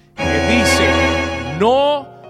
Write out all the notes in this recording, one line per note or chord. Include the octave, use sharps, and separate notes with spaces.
E2 C4 C#5 G#5 F#6